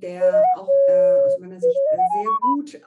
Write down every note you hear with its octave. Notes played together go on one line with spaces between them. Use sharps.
C#5
D#5
F#5
C#5
B4
C#5
D#5
F#5
G#5
C#6
B5